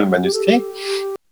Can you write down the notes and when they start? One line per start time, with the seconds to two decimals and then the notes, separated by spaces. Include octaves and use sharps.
0.23 G4
0.34 A4
0.46 G4